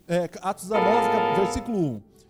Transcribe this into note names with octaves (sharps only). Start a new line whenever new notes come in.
A2 G#3 B3 F4 A4 A#4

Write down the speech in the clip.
É, Atos 19, cap, versículo 1.